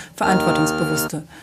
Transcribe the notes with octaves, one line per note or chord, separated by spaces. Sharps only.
D#2 D#3 F6